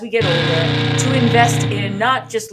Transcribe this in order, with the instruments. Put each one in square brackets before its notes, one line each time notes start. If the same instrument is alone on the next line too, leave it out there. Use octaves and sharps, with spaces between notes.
[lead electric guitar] A#2 D3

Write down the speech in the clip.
we get older to invest in not just